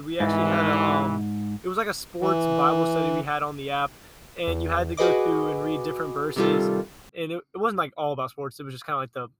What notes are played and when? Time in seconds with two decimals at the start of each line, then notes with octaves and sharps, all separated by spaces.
0.20 C2 G#2 E3
2.21 E3
4.47 E2
4.97 F#4 G#4 B4 D#5 D6
6.36 C3 D#3 G3 F4 A4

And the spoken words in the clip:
We actually had a um it was like a sports Bible study we had on the app and you had to go through and read different verses and it, it wasn't like all about sports, it was just kind of like the